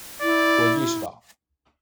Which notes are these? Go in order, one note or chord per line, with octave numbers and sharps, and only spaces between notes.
E4 D5